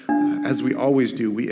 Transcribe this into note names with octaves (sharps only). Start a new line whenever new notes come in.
D4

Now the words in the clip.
uh, as we always do, we